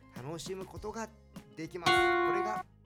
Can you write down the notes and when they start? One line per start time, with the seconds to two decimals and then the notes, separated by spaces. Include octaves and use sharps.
1.86 F4 F#4 F5